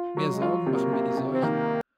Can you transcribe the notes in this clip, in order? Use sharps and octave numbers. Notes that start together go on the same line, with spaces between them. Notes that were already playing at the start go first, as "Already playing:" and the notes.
Already playing: F4
F#3
G#3
F4
C3 A#3
C3
C3
C4
D#3 A#3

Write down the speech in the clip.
Mehr Sorgen machen mir die Seuchen.